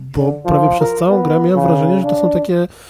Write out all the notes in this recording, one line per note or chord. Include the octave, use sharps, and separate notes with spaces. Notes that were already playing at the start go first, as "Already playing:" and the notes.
D3
F3
A#4
B3
C#3
D4